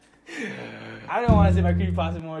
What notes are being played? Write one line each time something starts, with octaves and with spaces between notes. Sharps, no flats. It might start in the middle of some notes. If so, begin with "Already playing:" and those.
F2 F3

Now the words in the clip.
I don't want to say my creepy pasta more.